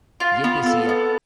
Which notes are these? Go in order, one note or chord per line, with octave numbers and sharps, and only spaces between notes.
F4
B3
A4
B3